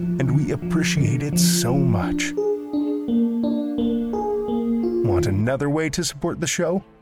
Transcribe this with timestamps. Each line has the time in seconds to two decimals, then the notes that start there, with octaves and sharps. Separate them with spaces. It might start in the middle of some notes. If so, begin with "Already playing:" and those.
Already playing: F3
0.28 D3
0.62 F3
0.97 D3
1.33 F3
1.67 F3
2.03 D4
2.37 G#4
2.73 D4
3.08 A#3
3.43 D4
3.78 A#3
4.13 G#4
4.48 A#3
4.83 F4
5.18 D#3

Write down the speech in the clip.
and we appreciate it so much. Want another way to support the show